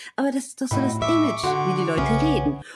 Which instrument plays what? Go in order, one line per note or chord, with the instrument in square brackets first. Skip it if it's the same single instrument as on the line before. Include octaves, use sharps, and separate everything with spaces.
[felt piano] A2 [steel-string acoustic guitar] C4 D#4 F#4 [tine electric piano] B5
[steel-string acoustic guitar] G#3 E5 [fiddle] C#6 D6
[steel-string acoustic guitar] D3 [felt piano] F#4 F#5 [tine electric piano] C6
[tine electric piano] B1 C#3 [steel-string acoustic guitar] B3 C#4 [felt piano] E5 F6